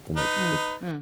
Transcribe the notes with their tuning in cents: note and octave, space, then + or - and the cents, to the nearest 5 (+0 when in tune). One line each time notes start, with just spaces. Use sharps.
D#4 -5 B4 +20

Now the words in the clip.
convaincus. Mmh, mmh.